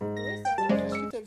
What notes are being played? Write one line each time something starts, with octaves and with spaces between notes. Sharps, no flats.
G#2
A#6
G5
G3 A5
F#1 G#3 C5 D5
E6 C#7